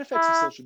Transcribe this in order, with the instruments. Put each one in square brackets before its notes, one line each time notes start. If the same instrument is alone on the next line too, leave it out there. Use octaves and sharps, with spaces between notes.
[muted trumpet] E4